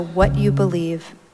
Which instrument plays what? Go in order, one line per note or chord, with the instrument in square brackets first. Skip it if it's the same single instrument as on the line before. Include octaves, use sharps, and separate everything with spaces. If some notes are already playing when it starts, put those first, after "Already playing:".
[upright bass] C#3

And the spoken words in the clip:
what you believe